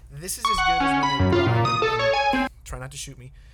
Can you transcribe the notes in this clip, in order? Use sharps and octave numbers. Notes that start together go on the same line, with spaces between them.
C#6
F#5
C#4
B5
F#2
F4
A#2
D#6
A4
C#5
G#5
C4